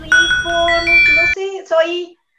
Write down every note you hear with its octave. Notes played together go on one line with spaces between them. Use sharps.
F#6
F#6
F#6
B6
D7
A6